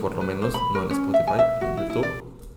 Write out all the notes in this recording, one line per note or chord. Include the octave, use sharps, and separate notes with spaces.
B4
C5
B5
A#4
C#4
E5
G#5
E5
F#4
E4
E4
D5